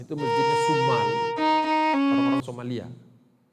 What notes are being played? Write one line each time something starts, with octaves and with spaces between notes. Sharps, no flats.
A#4
D#4
D#4
C#4